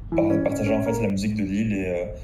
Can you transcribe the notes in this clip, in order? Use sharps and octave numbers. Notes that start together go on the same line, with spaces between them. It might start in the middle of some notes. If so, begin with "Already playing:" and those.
E3
C#4
C#4
C#4
A#3